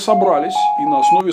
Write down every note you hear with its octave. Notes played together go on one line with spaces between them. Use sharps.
F5
F#5
G#5
G#5
G#5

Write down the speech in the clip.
собрались и на основе